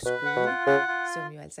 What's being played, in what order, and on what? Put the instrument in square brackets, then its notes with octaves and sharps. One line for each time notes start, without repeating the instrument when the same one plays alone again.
[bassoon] B2 [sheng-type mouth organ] B4
[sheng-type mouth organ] F#5
[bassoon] B2
[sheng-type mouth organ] F4
[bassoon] C#3 [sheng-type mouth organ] F#5
[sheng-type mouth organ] F4